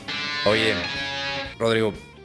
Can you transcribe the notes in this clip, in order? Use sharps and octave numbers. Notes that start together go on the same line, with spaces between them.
D3
F2
C#3 G#5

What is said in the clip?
Oye, Rodrigo,